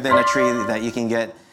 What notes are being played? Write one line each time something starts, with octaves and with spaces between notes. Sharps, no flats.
D5 C6 F6 B6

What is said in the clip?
than a tree that you can get